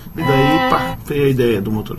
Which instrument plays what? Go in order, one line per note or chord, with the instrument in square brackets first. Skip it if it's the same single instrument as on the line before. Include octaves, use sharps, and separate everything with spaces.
[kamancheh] C4 B5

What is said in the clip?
e daí, pá, veio a ideia do motor.